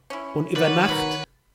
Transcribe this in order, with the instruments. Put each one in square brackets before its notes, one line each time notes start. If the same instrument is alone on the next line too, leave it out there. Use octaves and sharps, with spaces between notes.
[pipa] C#4 E4
[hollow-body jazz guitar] D#3 [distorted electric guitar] B4 [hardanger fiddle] C#5 F#5 [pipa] D5
[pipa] B3 F#4 A#5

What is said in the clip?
Und über Nacht